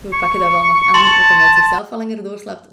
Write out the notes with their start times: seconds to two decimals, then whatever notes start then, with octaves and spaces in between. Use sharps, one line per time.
0.13 C#6
0.94 A5 C6